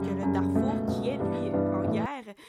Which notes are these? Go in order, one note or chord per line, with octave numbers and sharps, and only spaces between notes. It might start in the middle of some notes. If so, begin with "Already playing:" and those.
Already playing: F#2 C#3 G3
F#2 C#3 G3
C#2 B2 A3
C#2 B2 A3
G2 E3 G3 B3 D4
G2 E3 G3 B3 D4
A2 E3 A3